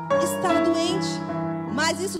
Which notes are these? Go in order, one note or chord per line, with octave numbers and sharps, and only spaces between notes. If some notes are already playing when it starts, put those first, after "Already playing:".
Already playing: E3 A#4
G2 C#5
G2 E4
E3
E3
G2